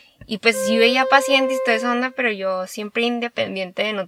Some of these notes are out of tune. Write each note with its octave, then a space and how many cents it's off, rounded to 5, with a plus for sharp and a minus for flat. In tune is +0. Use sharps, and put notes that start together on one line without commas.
C5 +5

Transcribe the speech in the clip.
y pues yo veía pacientes y toda esa onda, pero yo siempre independiente de no